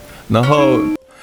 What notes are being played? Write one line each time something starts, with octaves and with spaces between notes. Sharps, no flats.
C#4
D#4 D7